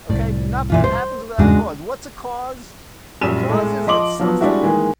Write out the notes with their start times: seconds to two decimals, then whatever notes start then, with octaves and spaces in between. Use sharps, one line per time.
0.10 C2 A2 D5
0.70 A#2 E3 F4
0.84 C5
1.39 E2 G#2 C#3 G#3 D4 F#4
3.21 A#1 F#2 G3 D#7 E7
3.49 A2 G#3
3.87 F3 D#5 C6 D6 F#7
4.20 F3 F#3 B3
4.41 G3 G#3 D4 E4 F#4
4.63 D#3 E3 G#3 A#3